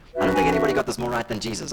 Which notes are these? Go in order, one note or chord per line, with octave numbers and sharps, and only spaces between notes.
D4 F#4 B4 E5
G#5
E5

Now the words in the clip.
I don't think anybody got this more right than Jesus.